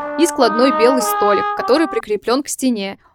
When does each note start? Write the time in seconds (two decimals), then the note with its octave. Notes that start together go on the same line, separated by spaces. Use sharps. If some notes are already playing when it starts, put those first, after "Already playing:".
Already playing: D4
0.40 D#4
0.99 G#4
1.59 G4